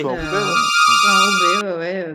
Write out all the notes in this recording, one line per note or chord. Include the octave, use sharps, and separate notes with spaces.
D6 D#6 F6